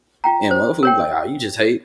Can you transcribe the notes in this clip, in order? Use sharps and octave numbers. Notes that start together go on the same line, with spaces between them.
F4 G5 A#5
C5
A#4 C#5 G5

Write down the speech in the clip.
And motherfuckers be like, oh, you just hate.